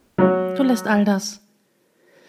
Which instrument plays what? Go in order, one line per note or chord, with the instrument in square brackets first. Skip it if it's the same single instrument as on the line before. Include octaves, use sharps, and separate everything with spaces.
[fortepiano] F#3 F#4